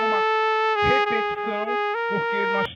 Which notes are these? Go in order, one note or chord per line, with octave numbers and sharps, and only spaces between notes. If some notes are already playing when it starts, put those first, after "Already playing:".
Already playing: A4
G#4
G#4
G#4
G#4
A#4